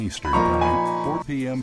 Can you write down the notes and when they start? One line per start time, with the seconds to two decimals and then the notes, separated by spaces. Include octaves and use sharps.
0.25 B5
0.33 A#2 F3 A#3 D#4 A#5 C#6
0.61 G#5 B5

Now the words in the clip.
Eastern Time, 4 p.m.